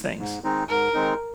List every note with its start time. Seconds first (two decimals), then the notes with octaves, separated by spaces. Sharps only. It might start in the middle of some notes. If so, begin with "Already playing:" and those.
0.19 G#2
0.44 D#3 G#3 C4 D#4
0.69 G#2 A#4
0.94 D#3 G#3 C4 D#4